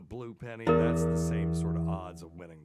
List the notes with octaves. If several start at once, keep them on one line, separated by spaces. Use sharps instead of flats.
E2 E4 A#4